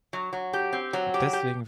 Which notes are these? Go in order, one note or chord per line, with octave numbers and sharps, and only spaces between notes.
F#3
F#3
G4
C4
F#3
G4
G4